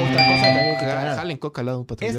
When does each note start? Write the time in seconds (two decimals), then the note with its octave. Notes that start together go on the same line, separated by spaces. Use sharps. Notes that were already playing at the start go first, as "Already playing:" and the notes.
Already playing: C3
0.18 G5
0.44 E5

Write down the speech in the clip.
Otra gana. cosa también que aclarar. Jalen coca al lado de un patrullero.